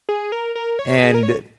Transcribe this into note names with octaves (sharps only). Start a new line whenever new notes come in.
G#4
A#4
A#4
C#5
G#4
A#4
C#5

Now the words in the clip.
And